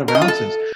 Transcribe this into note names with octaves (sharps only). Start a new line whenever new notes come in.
A#4
D#5
F4
A4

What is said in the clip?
of ounces.